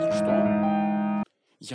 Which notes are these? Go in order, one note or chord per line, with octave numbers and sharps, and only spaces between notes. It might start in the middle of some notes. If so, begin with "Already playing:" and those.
Already playing: E3 D#5
G#2
G#2 E5
G#2
G5